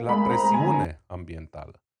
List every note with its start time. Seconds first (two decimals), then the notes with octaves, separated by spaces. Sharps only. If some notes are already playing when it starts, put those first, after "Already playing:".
Already playing: A#3
0.08 G#3 B5
0.26 C4
0.31 A#5
0.43 G#3
0.54 G#5
0.59 D3